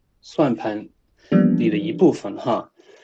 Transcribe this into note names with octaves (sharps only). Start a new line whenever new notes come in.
E3 F3 G3 A#3 B3 D4